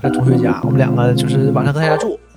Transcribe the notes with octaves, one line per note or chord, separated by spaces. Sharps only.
B3 D#4 G4 F5 F#5
E3 B3 C4 D4 F4 F#4
B2 D3 G#3 C4 F4
G#4 A#4 C5 D5 G5 A5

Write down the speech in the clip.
在同学家，我们两个就是晚上搁他家住，